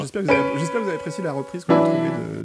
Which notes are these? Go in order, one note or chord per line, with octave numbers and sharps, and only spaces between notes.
C#4 B4 D7
E3 F#3 D4 E4 B4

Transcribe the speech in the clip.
J'espère que, vous avez- j'espère que vous avez apprécié la reprise qu'on a trouvée de-